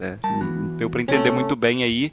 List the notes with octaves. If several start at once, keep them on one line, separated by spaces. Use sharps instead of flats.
G3 A#4 A5
E3 B3 F#4
C3 A3 C#4